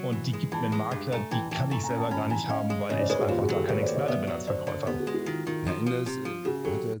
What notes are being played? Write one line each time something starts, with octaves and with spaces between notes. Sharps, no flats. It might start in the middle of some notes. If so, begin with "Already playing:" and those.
Already playing: F#3
E3
G#3
E3 A5 B5
G#3
G2
A3 G#5 A#5
E3 G5 A5
E3 G5 A5
A3 G#5 A#5
G#5 A#5
C#4
G5 A5
C#4 A5 B5
E3 G#5 A#5
C#4 D#5 F5
G#3
C#3 C#5 D#5
C5 D5
G#3 B4 C#5
F#4 G#4
D#2 F4 G4
F#4 G#4
F#3
G4 A4
D#2 B4 C#5
C5 D5
D#2
C#5 D#5
B3 D5 E5
F#3
D3 C5 D5
D3
B3 G4 A4
F#4 G#4
G#3
E4 F#4
D#3 F4
D#3 F4
F3
F3
C3
F3
C#3 F#4 G#4
F#3 G4 A4